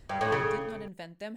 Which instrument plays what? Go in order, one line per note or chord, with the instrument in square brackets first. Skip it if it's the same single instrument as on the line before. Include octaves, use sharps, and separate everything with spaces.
[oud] G2
A2
C#3